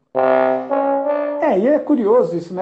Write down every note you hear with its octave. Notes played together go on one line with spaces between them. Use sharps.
C3
C#4
D4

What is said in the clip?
É, e é curioso isso, né?